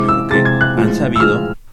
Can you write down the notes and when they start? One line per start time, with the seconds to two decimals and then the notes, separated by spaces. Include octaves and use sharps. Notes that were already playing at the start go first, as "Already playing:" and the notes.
Already playing: C3 E3 G#3 D6
0.08 E6
0.30 C3 E3 G#3 A6
0.45 G#6
0.61 F#6
0.75 A2 F3 G#3
1.16 E6
1.20 A2 F3 G#3 F6